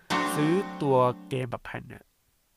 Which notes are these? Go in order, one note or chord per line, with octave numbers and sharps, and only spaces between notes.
F#3 A3 C4 D4 F#4